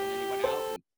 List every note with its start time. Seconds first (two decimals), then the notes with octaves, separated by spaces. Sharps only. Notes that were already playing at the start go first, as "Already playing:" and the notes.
Already playing: G4
0.44 A4 C5